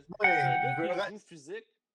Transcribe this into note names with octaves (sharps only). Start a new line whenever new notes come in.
F#5 G5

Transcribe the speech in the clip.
un gars qui joue physique.